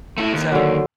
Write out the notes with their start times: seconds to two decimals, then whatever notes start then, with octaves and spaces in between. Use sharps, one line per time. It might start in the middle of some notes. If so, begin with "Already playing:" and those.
0.18 A3 E4
0.33 D#2
0.52 D3 F#3